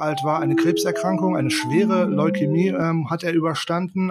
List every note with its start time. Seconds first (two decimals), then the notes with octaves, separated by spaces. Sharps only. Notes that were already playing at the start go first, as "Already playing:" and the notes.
0.08 G5
0.38 E4
0.62 G#4
0.93 E5
1.07 D#4
1.23 D#4
1.59 A5
1.72 A3
1.98 G3
2.11 C5
2.43 G4
2.64 C#4